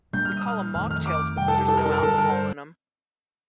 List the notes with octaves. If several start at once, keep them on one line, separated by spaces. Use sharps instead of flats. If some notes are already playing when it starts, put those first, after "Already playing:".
A#2 G3 A#3 D4 G6
F6
D#6
F6
F2 D#3 A3 F6
F6
D6
F2 C3 G3 G5
A4
G4
A4
A#4
A4
A#4
G2 D3 G3 A4
A#4
C5